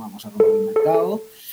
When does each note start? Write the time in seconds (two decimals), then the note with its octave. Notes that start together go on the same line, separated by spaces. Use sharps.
0.40 A4
0.76 A4
0.94 A4